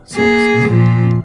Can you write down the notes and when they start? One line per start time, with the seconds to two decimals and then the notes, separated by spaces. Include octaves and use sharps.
0.15 A#3 G#4
0.69 A#2 F3